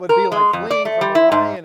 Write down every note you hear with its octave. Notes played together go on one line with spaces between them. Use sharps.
A#4
G#3
F2
D5
A3
G3
E4
G#2